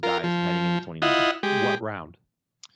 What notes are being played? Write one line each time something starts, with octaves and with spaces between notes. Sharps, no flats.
F4 A#4
F3
E4 F4 D#5 F#5
G#3 G4